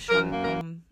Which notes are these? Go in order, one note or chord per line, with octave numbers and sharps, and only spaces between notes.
F#2 A#4
A#3
A#4